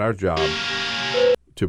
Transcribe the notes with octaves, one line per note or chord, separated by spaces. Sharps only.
A#3 C#4 G4
B4 C5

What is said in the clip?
our job to